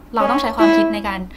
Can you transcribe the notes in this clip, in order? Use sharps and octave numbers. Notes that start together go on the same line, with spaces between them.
C#4
E4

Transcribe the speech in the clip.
เราต้องใช้ความคิดในการ